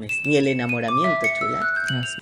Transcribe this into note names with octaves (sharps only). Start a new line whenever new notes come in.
E7
E7
C#7
D#7
D6
E5
C#7
E6
F#6
G6
F#7
F7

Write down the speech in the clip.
mes. Ni el enamoramiento, chula, Así